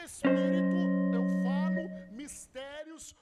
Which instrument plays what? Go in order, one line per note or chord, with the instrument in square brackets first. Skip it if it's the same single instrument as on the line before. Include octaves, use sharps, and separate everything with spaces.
[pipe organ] F#3 D#5 [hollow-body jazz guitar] C#4 C5